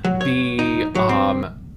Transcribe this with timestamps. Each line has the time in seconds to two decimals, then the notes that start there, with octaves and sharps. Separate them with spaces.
0.05 F#3
0.21 C#5
0.59 D#4
0.95 F#3
1.09 C4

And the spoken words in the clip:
the um,